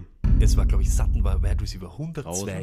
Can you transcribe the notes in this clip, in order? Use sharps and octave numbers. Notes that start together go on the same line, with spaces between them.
D#1 A1